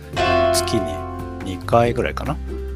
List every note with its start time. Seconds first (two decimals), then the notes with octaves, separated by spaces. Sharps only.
0.17 C4 F4 F#4 E5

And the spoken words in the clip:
あの月に 2回ぐらいかな